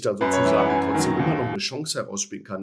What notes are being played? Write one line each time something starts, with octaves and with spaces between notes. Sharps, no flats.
F#2 B4
C#5
E3 E5
F#5
F#2 G#5
D#3 F#3
D#2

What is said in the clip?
da sozusagen trotzdem immer noch eine Chance herausspielen kann.